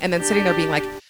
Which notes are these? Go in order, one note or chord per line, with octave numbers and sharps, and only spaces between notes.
D4 G4